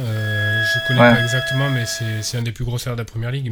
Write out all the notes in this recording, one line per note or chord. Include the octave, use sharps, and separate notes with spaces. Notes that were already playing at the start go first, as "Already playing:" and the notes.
E5 G#6